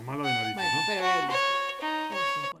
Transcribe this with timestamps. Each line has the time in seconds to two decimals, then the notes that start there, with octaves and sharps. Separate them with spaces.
0.25 F#5
0.59 A5
1.01 F#4
1.31 C#5
1.81 D#4
2.13 C#5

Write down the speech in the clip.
mala de narices, Bueno, ¿no? pero la he visto. Un 5